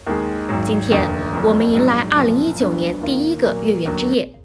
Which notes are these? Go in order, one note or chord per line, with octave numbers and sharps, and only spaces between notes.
D#2 D#3 G#3
G#1 G#2 F#3
F1 D#2 D3
F#1 F2 F3
A#1 G#2 F#3
B1 A#2 F3
D2 D3 F#3 B3 D4
D#2 D#3 A#3 F4
A#2 F#3 A#3
D#2 D3 F#3 A#3